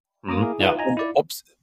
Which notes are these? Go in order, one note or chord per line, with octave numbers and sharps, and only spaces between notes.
A#3 A#5 D6 D#6
E4 G#4
D#4 F4 B4 C#5
D#5 G#5 A#5
E4 D5